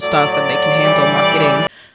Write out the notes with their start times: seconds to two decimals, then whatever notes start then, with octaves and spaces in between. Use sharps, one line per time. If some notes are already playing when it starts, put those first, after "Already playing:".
Already playing: A2 F#3 D5
0.32 D5
0.83 A2 E3 G3
1.37 D5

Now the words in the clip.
stuff and they can handle marketing